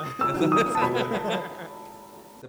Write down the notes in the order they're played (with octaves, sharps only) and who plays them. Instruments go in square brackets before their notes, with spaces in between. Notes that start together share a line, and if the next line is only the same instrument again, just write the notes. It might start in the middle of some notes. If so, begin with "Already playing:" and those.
Already playing: [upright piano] D#6
E6
[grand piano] D#3 F#3
[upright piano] D#6
A5
[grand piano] B2 [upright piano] B5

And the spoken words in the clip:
Ya sabes. Se